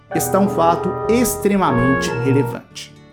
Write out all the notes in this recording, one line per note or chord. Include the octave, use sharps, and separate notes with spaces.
E2 B2 G3 G#4 D5 D#5 F#5 G5
D3
D#2
C2 F2 F3 A#3 C#4 F4 C#5
A#1 B2 E3 A#4 A5 E7